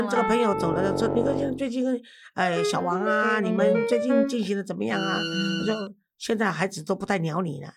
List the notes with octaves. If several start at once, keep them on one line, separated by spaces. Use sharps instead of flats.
A4
F#1
F5
G#4
C4
F#4
D5
A#3
A3
C#5
A#4
D5
C#4
E3 F6 F#6